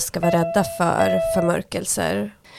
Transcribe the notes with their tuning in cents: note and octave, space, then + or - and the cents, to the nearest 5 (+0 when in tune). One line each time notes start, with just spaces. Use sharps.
E5 +25
E5 +0